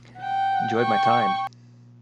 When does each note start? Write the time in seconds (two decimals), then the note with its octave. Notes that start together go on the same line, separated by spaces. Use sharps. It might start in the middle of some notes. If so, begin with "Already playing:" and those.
0.18 F#5 G5
0.73 G5 C#6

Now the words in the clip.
Enjoyed my time.